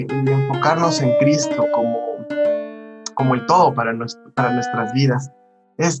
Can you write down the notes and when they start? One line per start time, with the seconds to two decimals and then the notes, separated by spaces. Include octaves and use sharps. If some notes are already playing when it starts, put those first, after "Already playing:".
0.09 G#4
0.27 G#4
0.53 F4
0.68 E4
0.83 D#4
0.98 D4
1.42 D#4
1.51 D4
1.61 D4
2.30 D4
2.45 A3
3.19 A#3
4.37 B3